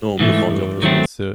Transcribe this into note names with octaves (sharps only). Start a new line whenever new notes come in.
G#2 E3 A3
D#3 F#3 A3 C4